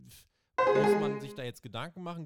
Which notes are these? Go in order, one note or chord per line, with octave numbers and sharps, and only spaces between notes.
C5
G#4
G#3
G#4
G#3